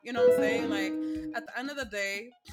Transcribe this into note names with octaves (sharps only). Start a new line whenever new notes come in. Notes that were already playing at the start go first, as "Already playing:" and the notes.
B4
E5
C#4
A#4
D#4